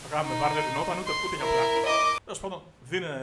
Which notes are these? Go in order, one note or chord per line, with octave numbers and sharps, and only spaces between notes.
D#4
C6
E4 A#4
D#5 D6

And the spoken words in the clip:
Αγάπη με βάρ δεν δινόταν ούτε, ούτε για πλάκα. Τέλο πάντων, δίνει